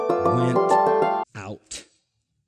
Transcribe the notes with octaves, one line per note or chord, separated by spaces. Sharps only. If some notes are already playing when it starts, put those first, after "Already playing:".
Already playing: A3 B3 D6
F4 E6
F3 D6
F4
G3 C6
G3 A5
A3 G5
A3 F5